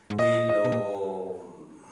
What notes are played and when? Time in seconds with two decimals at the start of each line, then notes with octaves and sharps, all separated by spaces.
0.10 G#2
0.18 A#2 D#5
0.49 D#5
0.65 B2
0.72 A#2